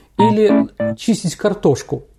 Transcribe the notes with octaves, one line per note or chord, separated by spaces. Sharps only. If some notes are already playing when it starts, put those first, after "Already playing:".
A#2 A#5
A3 C#4 E4 D5
A2 D5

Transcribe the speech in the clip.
или чистить картошку?